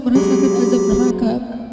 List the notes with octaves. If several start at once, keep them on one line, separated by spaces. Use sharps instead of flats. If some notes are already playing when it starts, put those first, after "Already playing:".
F#3 G#3 G4